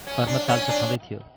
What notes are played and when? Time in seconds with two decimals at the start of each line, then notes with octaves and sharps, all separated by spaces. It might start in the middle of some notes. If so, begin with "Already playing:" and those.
0.07 C#4
0.27 D4
0.48 C#4
0.69 D4